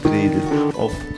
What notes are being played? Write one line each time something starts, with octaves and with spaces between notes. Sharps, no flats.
D#3
D3